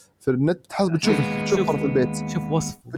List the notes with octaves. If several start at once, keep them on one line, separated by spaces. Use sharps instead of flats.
D#2 G#3 B3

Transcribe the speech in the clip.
في النت. بتحس بتشوف شوف- تشوف شوف. طرف البيت. شوف وصف بتشوف